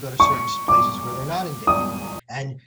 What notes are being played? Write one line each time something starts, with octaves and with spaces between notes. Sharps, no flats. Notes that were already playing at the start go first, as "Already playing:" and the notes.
C#6
D6
D#6